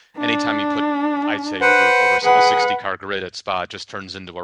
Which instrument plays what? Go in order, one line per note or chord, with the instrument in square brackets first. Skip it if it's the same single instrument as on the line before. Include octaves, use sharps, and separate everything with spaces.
[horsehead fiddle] D4
[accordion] B4 C5 F#5
[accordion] G#4 [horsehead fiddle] B4 F#5